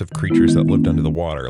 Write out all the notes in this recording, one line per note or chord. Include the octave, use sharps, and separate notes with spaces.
D#3
G#3 B3 E4
D#3
A#3 C#4
D#3